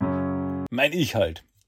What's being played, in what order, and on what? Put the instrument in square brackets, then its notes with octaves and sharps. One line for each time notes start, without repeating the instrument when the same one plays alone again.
[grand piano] F#2 C#3 F#3 C#4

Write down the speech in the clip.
Mein ich halt.